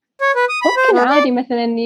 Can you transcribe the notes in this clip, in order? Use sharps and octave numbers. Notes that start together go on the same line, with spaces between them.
C#5
B4
D#6
B5
C5
B3
D5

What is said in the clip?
ممكن عادي مثلا